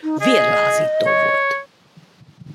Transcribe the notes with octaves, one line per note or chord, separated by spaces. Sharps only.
D#4
G#4 D#5
C#5